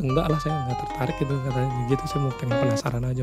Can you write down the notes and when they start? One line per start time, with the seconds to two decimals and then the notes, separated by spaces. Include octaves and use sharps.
0.09 D5
0.29 D5
0.49 G5
0.70 G#4
0.90 D#4
1.10 C5
1.30 F5
1.50 G#4
1.70 D#4
1.90 G4
2.10 D5
2.30 A#4
2.51 C#4 F5